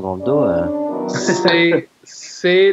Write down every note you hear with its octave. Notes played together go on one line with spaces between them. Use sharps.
C#3 C#4 D5
D4
D#3 F#3 B3 E4 A#4
F#3 F4 G4 C#5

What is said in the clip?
dans le dos. Euh. C'est